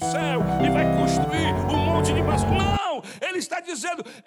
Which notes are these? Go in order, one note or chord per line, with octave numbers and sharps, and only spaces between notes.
E3 F#5
E3
C2
F#5
C3 F5
E3 D#5
C3 F5
D3 F#5
F#2
A#5
F#1
F#2 A5
D3
F#1
D2 G#5
E1 G5